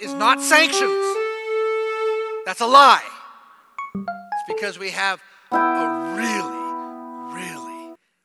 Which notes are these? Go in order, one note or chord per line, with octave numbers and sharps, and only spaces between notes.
C#4
G4
A4
C#6
G3
F5
G#5
A4
B3 E4 G5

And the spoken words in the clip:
is not sanctions. That's a lie. It's because we have a really, really